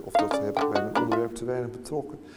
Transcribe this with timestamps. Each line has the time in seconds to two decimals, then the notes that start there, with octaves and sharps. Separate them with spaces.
0.15 D#4 F5
0.31 C#3 D5
0.57 D3 E3 G5
0.75 F#4 D#5
0.95 A#3 D4 B5
1.12 F4 E5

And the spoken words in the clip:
Of dat heb ik bij mijn onderwerp te weinig betrokken.